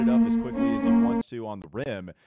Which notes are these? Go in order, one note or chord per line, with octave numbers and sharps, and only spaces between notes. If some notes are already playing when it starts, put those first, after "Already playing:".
Already playing: A#3
C#4
A#3